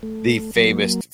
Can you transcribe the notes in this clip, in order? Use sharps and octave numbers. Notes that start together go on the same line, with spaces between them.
A3
F#3 A#3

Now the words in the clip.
the famous